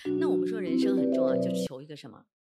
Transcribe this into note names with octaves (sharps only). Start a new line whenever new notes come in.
B2 F#3 D4 F#4
C4 E4
G4 B4
B4 D5
C5 E5
B2 F#3 B4 D5